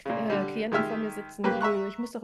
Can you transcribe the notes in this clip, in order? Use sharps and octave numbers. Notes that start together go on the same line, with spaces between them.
A#2 C#3
D3 G3
D#3 G#3 G4 E5 F6
C#3 A#3 G4 B4
E5 A#5 C#6 F#6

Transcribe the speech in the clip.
äh, Klienten vor mir sitzen. Nö, ich muss doch